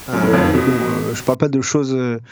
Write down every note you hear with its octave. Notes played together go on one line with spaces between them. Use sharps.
F#2
A2
F2
D#3
B2